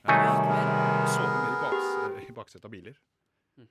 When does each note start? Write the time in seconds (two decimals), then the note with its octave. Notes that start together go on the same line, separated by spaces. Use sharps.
0.08 C3 D#3 F#3 G3 A3 D#4 G#5
0.49 B3 G#4 A#4
1.72 G4